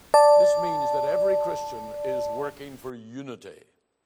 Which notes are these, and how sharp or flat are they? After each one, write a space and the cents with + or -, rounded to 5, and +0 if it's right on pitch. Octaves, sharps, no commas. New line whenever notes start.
D5 +0 A5 +0